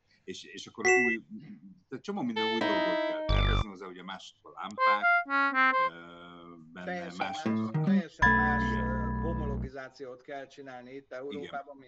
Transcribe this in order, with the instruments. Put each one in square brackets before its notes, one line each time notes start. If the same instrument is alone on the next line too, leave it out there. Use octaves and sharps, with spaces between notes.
[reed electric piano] F#4 [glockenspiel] B6 C7 E7
[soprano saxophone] A4
[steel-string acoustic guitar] D#4 [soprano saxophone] E4
[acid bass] G1 [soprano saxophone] D6
[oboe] C5
F5
C#4
C4
C5
[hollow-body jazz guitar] G5
A2
D#3
G3
[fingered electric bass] B1 A3 [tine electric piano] B5 G#6 A6